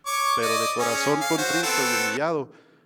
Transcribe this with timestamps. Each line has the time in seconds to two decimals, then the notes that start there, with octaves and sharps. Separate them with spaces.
0.06 C#5 C#6 D6
0.42 D5 D#5
0.79 C#4 G#4
1.21 F5
1.38 F#4 C5
1.63 B3 C4 A4